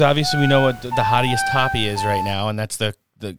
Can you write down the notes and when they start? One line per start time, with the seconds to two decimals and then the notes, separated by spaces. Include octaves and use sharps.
0.22 F#5
0.92 A5
1.27 G5
1.96 A5